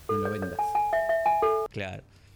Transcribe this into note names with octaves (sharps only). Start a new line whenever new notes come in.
A4
C#5
C#5
G#5
G#5
E5
E5
G#5
A4